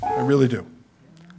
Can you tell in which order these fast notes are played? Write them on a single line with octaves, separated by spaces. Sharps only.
F#5 G#5 A4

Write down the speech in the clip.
I really do.